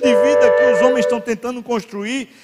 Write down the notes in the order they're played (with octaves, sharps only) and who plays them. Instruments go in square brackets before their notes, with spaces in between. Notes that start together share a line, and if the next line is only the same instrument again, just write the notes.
[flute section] A4 B4 D5